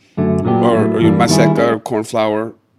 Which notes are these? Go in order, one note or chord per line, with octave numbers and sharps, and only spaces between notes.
F#2 D3 F#3 A3
A#2 F#3 B3 D4 G4
A2 F#3 A3
G2 E3 G3 A#3 D4
D#3 G3 B3 E4 G#4
G#3 C#4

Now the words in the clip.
or, or maseca or corn flour